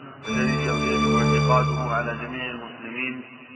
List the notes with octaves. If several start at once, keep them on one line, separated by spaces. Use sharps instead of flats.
D2 A3 D6